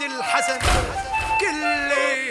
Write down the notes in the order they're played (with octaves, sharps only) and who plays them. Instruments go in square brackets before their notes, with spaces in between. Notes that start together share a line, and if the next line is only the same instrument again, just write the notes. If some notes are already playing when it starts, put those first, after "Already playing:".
[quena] G5
F5
G5
A5
A5
F5
D5
C5